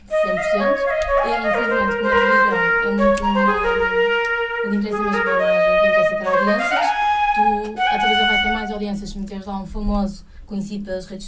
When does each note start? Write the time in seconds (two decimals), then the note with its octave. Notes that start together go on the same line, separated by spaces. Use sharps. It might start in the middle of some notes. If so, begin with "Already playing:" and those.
0.11 D#5
0.27 D#5
0.38 F5
0.43 D#5
0.59 C#5
0.75 C#5
0.86 F5
0.91 D#5
1.07 C#5
1.18 G#5
1.31 F5
1.43 D#5
1.54 A#4
1.70 C5
1.86 A#4
2.03 C5
2.13 A#4
2.21 C5
2.50 A#4
2.98 C#5
3.22 A#5
3.35 C5
3.47 G#4
3.63 A#4
3.78 A#4
4.91 G#4
5.02 G#4
5.14 A#4
5.26 C#5
5.39 D#5
6.25 C#5
6.34 C5
6.46 D#5
6.58 F5
6.70 F#5
6.77 A#5
6.82 G#5
7.77 F#5
7.87 G#5
7.98 F#5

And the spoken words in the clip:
100%. Uh, infelizmente, como a televisão é muito uma. hum, o que interessa mesmo é a imagem, o que interessa é ter audiências. Tu, a televisão vai ter mais audiências se meteres lá um famoso conhecido pelas redes